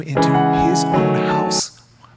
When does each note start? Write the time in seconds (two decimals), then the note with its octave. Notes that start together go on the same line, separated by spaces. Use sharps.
0.15 C#3 E3 G#3
0.34 F#5
0.53 G#5
0.92 D#3 F#3 A3
1.30 A5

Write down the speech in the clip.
into his own house,